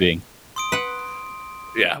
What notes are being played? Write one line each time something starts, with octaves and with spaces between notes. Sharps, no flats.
C6 D#6 D7
B4 F#5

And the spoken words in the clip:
being yeah.